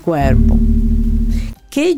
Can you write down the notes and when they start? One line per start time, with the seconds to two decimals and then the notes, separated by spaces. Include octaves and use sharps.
0.21 D1 D#2